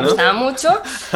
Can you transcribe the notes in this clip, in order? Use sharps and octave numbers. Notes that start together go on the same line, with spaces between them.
A4
B4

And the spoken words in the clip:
me gustaba mucho.